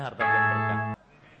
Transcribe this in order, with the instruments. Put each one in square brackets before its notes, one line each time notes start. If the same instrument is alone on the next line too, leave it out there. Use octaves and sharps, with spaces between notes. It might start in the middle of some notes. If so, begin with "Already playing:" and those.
[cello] A2 [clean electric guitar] G#4 E5 [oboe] A4 [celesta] G#5 C#6 E6